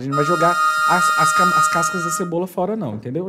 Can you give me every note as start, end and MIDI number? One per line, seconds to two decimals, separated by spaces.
0.13 2.27 75
0.13 2.27 87
0.13 2.27 89